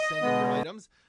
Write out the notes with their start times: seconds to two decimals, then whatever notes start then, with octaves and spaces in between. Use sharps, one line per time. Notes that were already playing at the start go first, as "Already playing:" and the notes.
Already playing: D#5 D#6
0.22 B2 G#3 B3